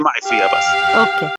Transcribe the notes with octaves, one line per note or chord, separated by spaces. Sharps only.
G4 F5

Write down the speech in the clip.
معي فيها بس. okay.